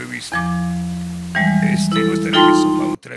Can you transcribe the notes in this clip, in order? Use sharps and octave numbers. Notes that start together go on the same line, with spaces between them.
E2 F3 D6
E3 G3 G#3
E4 A4
D#4 F4 A4 G5 A5 C6